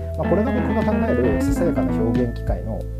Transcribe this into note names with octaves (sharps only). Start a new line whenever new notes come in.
F2 A3
G#3
C3 E3
A3
F2 A#3
B3
C3 E3 C4
C#4
A2 C4
C#4
C4
E3 B3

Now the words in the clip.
まあ、これが僕が考えるささやかな表現機会の